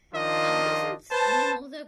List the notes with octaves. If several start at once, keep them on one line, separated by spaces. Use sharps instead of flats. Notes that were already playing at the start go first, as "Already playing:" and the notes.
D#3 F3 D4 F4 D#5
B4 C5 A5